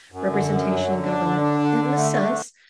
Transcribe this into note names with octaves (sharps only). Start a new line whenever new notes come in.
F#2
D3
F#2
F#3
D3
D4
D3
D4
D3
D3
A3
D4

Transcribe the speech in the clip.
representation in government in the sense